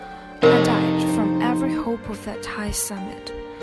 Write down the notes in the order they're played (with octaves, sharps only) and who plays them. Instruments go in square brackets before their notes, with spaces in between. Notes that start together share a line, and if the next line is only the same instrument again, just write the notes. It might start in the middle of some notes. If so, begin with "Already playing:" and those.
[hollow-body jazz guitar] F2 C3 [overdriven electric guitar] D#4 C#5 [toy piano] A#4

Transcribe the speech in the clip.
I died from every hope of that high summit,